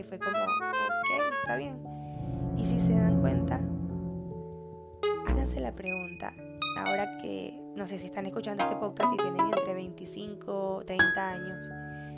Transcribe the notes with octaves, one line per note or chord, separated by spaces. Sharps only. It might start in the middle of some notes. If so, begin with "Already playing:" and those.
G#4
E5
D#6
F#4
C5
F5
C#6
D5
C#5
G#5
F1 B1 B2 E3 F3 C#4
G#4
B1
D#7
D#6
F#5
D#3 C#4 F4
B3 E5
G#4
E4
C#5 E5
G#6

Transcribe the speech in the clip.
Y fue como, ok, está bien. Y si se dan cuenta, háganse la pregunta, ahora que no sé si están escuchando este podcast y tienen entre 25 o 30 años,